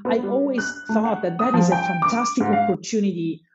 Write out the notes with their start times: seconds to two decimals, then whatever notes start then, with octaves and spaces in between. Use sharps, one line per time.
0.05 B3
0.23 G3
0.58 F#6
0.89 A3
1.05 F#5
1.39 D#6
1.54 F3
1.72 G5
2.02 D6
2.41 G#2
2.53 F5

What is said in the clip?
I've always thought that that is a fantastic opportunity